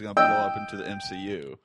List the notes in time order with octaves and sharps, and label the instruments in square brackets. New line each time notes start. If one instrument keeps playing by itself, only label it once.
[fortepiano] D#5 G5 E6